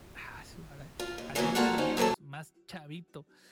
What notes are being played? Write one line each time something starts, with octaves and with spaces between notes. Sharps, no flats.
F4
D#2
C#3 E3 F#3 A#3 B3 C#4
G3 A#3 F4 F#4 A4 F#5
C#4 D#4 F4 C5
F#3 A#3 B3 C#4 A4